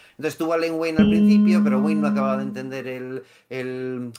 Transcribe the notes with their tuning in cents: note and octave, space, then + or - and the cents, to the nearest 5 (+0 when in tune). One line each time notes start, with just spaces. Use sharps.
G#3 +5